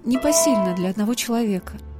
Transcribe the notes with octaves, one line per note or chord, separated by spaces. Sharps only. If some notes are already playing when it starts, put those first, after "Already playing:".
E5
B5
C6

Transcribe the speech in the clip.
непосильно для одного человека,